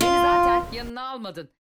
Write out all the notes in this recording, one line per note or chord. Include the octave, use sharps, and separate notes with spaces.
F4